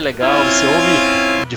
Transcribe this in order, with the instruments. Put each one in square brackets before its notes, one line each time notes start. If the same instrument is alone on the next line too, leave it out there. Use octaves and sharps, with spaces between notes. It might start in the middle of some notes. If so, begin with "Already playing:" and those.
[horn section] C4 C#4 E4 F4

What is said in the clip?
legal, você ouve de